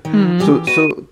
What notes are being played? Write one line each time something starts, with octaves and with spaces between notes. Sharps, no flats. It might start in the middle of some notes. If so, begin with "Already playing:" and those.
D#3
E3 G4
F#4 B4 D5 D#7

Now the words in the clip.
Mm. Så, så